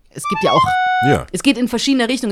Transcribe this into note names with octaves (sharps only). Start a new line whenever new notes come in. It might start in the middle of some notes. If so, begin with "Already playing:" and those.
D6
A5
C#6
C6
F#5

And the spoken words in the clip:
Es gibt ja auch, ja. es geht in verschiedene Richtungen.